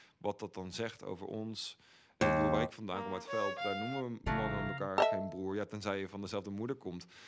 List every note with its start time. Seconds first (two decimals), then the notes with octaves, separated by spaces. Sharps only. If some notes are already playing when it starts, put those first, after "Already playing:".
2.21 D#2
2.93 A#3
3.27 C#5
3.59 F5
4.26 A1 C#3 E3 F#3 A3 F5 A#5
4.98 A4 D#5 E5